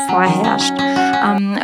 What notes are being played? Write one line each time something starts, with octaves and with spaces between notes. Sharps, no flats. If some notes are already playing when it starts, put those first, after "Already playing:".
Already playing: C#4
F#3
D#3
C#4
C#4
C#4
F#4
C#4